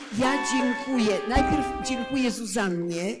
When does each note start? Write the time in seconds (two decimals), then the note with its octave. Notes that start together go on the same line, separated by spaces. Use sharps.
0.24 F#4 A5 B5 C#6
0.59 C#5
0.94 G4 G#4
1.36 C4 D#4 G4 G5
1.85 C5